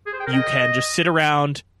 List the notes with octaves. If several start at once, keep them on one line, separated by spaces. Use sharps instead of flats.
G#4
C5
G5
A#4
D#5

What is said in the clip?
you can just sit around